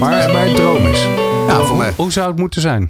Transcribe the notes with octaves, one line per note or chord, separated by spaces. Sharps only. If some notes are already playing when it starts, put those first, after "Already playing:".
Already playing: B3
C#5 E5
B2
C#5
B4 D5
B3 B4
A4 C#5
B2 D5
C#5
B4 D5
G3
A4 C#5
B2
C#3 B4